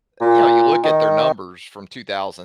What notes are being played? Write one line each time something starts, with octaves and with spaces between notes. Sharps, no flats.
A#2
D#3